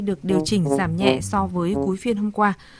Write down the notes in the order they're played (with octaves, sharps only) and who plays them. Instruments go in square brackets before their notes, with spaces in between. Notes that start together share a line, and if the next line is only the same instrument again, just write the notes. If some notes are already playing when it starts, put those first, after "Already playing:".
[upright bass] C#3
[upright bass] C3 [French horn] D#3
[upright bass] A#2
[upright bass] A2 [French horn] C#3
[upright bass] G#2
[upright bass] G#2 [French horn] C3
[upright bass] G2
F2
E2
[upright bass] F2 [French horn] C#3
[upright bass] F2
F2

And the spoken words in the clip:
được điều chỉnh giảm nhẹ so với cuối phiên hôm qua.